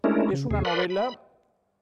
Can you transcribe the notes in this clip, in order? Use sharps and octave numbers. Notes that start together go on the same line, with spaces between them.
G#3 A3 C#4 D4 E4 A#4
C#3
D#2 C3 G#4
A#4 B4 D5 F#5 B5 C6
B5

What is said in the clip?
es una novela